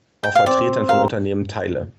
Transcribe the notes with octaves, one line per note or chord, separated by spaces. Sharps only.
G5
F5
C4 D5
G4 A#4 F5